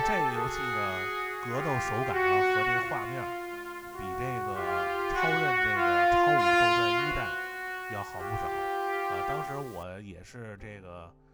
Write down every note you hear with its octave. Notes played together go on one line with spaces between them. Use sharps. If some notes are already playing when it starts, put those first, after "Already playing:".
Already playing: G4 A4
F#4 G#4
F4 G4
F#4
F4
F#4
F4 G4
F#4
F#4
F4
F4
F#4
F4 G4